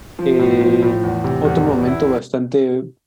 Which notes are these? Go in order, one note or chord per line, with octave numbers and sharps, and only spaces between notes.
F3
A2
F3
A2
E2
C3
E2
E2
E4